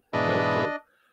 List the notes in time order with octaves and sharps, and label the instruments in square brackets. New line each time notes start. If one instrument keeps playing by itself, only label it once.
[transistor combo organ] G#2 B2 E3 [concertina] D4 D#5